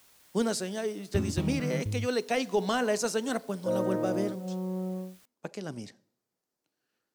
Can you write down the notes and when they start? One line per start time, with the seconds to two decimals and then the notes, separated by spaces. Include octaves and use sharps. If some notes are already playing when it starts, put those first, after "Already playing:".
1.14 F2 A2 G#3 C#4
1.37 E2 D#3 G3
1.59 D3 D#3 G3
1.85 G#2
3.66 A#2 D#4 C5
4.35 F#3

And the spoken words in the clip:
Una señora y usted dice, mire, es que yo le caigo mal a esa señora, pues no la vuelva a ver. ¿Para qué la mira?